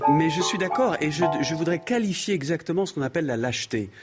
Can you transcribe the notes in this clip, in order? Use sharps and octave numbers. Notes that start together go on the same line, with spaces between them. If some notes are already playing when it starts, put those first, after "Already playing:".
A4 D5 G#5 A5
F#4 A4 G5 C6 C#6
F5 G5 G#5 D6
B4 E5 F#5 G#5 A5 C6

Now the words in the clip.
Mais je suis d'accord, et je, je voudrais qualifier exactement ce qu'on appelle la lâcheté,